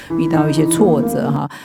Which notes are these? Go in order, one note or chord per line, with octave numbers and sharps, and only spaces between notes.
E3
D#4
E3
A#3
A#3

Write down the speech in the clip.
遇到一些挫折哈，